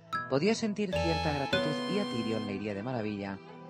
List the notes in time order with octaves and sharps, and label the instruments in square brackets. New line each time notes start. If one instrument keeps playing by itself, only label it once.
[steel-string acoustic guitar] B2 [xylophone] E6 G#6
[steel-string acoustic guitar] E2 [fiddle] A4 G#5 [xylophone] D5 F7
[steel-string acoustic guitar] C#3 B3 [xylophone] C#5 F#6 D#7 [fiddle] C6